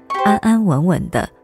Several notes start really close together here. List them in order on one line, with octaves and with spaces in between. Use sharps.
C#6 G4 C5